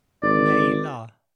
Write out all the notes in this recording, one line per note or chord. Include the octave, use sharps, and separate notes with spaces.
G#1 D5